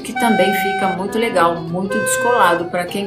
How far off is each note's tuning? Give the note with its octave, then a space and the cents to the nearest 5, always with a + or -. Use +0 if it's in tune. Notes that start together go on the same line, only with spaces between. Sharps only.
G5 -45
B3 -15
C5 -20